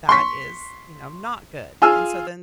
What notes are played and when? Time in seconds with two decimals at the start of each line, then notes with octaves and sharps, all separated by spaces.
0.09 C6 C#6 B6
1.82 F4 G#4 G#5 E6 F6